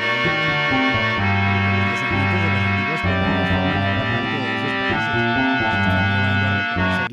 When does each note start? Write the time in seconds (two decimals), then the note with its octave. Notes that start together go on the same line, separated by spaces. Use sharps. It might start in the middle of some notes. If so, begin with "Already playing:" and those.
Already playing: A3 D#4 F#4 A#4 D5
0.25 D#3
0.48 D3
0.71 C3
0.94 A2
1.17 G2 G3 A#3 D#4 F#4 A4
2.11 G2
3.04 F#2 G3 C4 G4 D5
3.21 G2
3.27 F#2
3.50 F#2
3.74 G2
3.96 A2
4.09 A#2
4.22 A2
4.89 A2 A#3 D4 A4
5.13 A#2
5.36 C3
5.60 A2
5.72 G2
5.85 F#2
5.97 G2
6.76 F#2 F#3 A#3 D4 F#4